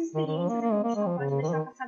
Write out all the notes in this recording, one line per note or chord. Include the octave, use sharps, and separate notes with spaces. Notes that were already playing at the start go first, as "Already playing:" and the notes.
D#3
D#3
F3
A#3
A#3
G#3
A#3
G#3
F3
C#3
C#3
D#3
F3
D#3